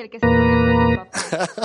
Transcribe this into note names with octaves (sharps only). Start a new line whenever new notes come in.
E2 A#2 A#3 B4 A#5